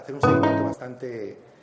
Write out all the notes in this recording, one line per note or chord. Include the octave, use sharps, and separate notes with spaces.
G#2 E3 G#3 B3 C#4 E4
D#4